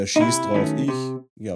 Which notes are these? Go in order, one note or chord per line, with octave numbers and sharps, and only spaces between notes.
D#4
C3 E4
D#3 F#3 A3 C#4
C3